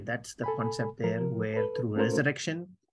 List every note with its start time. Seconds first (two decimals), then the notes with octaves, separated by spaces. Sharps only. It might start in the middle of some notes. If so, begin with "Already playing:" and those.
0.44 A4 G#5 B5
1.04 F3 A#4
1.54 A4 B4
1.96 A3 C#4 F4 A4 A#4 C5